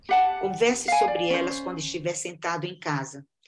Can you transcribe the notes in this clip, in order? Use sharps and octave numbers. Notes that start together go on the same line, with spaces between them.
G4 F#5 A5
F5 G#5
D5
C#4 C5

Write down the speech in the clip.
Converse sobre elas quando estiver sentado em casa.